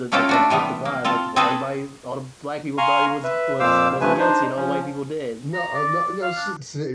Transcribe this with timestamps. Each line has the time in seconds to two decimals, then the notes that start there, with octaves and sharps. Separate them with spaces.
0.12 A3 A#3 C#4 F4 A4 G5
0.29 A3 D4 F#4
0.50 C3 E3 G3 B3
0.85 A#3
1.05 C4 F4 A4
1.36 C4 F#4 G#4 A4 B4 C5
2.78 F5 G#5 A#5 C6 C#6 F6
3.24 B4 E5
3.60 F2 A#2 C5 F5 D6 E6
4.01 G2 C3 F3 A3 B4 G#5
4.19 D4 D#4 C5
4.57 F3 C#4
5.54 A#5
5.75 D5
6.22 F5
6.37 D4